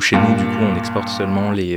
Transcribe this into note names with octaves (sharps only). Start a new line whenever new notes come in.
G2 A#2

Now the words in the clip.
chez nous, du coup, on exporte seulement les,